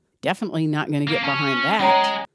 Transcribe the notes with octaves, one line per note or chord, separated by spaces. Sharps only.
A#3
C#4 A5 D6
G#3 C#4 G#4 C#5 A#5